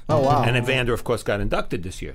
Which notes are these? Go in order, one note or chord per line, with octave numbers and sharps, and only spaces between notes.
A#2
E3
B3
C3
B2